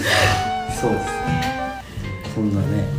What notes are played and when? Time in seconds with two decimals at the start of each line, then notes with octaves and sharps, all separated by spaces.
0.10 G3 F#5
0.44 A3
0.77 A#3 G5
1.01 A#3
1.23 B3
1.45 C4